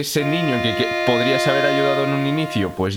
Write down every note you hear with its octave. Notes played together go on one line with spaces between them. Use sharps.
F4 D#5